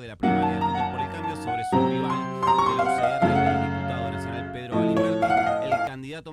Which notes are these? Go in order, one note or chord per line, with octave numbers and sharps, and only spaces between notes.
F#2 D#3 F#3 A#3 F#5
A5
A#5
F#5
A5
A5
A5
F#5
C3 F#3 C4 A#5
C6
C6
A#5
C#6
C6
F5
F#5
D#5
F5
F#2 C#3 F#3 A3 F5
F#5
F5
A2 F3 A3 D#5
C#5
F5
F#5
F5
D#5
F5